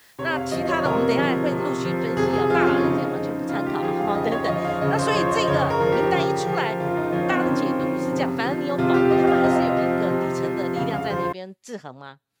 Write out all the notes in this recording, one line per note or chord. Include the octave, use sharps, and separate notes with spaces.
C3 C#5
F5
F3 D#5
C#5
C3 A#4
F3
C3
F3
C3 G#4
G#4
F3 F4
C#4
C#3 D#4
F3
C#3 F4
G4
F3 G#4
F5
C#3 D#5
C#5
F3 D#5
F5
C#3 D#5
C5
F3 C#5
D#5
C#3 C#5
A#4
F3
G4
C#3
F3
C#3 F4
D#4
F3 C#4
C4
C#3 C#4
F3
C3
F3
C3 F4
G4
F3 D#5
F5
C3 D#5
F3
C3
F3
C#3 F5
F5
F3 C5